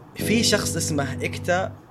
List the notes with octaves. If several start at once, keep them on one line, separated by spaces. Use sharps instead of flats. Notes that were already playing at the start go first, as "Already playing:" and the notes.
G1 E2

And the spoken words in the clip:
في شخص اسمه إكتا